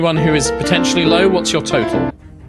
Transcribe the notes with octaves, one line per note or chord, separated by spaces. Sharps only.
E3 A#3 E4 A4
A#4
D4
C4
E3 A3 E4 A4
F4
E4
C3 E3 D4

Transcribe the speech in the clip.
one who is potentially low. What's your total?